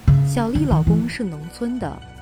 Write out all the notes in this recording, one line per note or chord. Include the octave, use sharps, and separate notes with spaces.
C#3
D3
D#3
E3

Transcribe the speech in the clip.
：“小丽老公是农村的。”